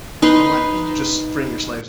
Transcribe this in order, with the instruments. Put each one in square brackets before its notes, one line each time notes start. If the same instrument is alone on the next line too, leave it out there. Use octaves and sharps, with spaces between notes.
[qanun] D#4 B4 B5 C6